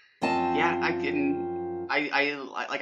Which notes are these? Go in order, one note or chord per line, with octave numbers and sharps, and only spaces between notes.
F#2 F3 C4 D#5 A5